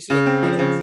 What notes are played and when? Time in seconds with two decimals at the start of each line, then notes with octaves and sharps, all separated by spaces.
0.10 C#3
0.26 C4
0.42 F3
0.59 C#3